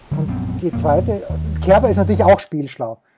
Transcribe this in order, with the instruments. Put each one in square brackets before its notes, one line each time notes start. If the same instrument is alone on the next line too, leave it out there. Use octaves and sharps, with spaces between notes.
[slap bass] D3 F#3 G3
A#1 F#2 B3 C4
F2 A#2 A#3
D#2
F#2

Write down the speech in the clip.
Und die zweite, Kerber ist natürlich auch spielschlau.